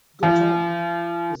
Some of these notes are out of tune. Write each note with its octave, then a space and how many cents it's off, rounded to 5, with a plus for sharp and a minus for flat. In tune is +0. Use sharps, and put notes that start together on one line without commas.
F3 -40